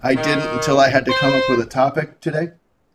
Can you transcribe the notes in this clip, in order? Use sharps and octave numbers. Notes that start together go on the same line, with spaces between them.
D#3
C5